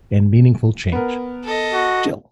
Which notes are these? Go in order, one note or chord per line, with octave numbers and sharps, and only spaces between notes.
B3 A#4
A4 D#5
F#4